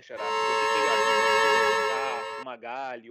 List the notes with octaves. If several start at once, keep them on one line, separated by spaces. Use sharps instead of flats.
A4 C#5 A#5 C6 E6